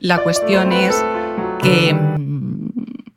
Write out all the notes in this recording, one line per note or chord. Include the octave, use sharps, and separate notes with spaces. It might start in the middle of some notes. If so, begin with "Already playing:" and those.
F4 D5
D5
A3
C5
C4
B4
A3 A4
F4
F#3
D3 B4
G3